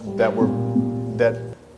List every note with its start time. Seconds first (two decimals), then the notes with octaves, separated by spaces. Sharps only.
0.07 G3
0.41 A#2
0.75 A#2